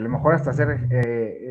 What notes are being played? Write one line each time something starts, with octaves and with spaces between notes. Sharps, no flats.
D3
C#3 E3
E3
B2 D3
G2 B2
B2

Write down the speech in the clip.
lo mejor hasta hacer eh,